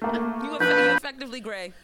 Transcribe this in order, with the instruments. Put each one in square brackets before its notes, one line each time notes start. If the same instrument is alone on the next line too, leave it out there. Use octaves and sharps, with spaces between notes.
[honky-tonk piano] A3 A#3
[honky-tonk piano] A#1 [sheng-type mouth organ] B4 B5 [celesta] G6